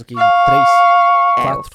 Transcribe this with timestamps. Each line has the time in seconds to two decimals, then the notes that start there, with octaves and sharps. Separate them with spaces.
0.17 F5 C#6